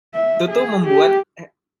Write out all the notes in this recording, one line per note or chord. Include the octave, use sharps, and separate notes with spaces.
E5
G#4
G4